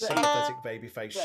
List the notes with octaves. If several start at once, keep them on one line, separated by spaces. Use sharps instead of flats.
D#3
A#3
D4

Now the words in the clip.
sympathetic babyface Right.